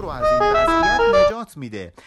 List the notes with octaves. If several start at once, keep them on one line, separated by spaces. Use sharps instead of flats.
D#5
G#4
E5
E4
G#5
A#4
D5